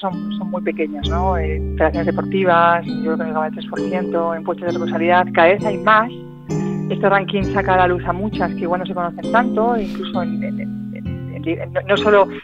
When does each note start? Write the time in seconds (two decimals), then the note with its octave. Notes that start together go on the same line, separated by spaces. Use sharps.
0.11 F3 G#3 D4
1.02 D2 C3 G3 D4 G4
1.94 C3 G3 D4
2.85 D3 G#3 B3
3.76 D3 G3 D4 G#4 B4
4.67 B2 G#3 C4 F4
5.59 D3 F3 B3 F4 B4
6.49 D#3 G3 D4 F4 G#4
7.41 C2 B2 B3 D4 G4
8.32 D3 G3 B3 D4
9.23 D3 G#3 C4 F4 C5
10.14 B2 G#3 B3
11.05 F2 C3 F3
11.96 F3 B3 D4 G#4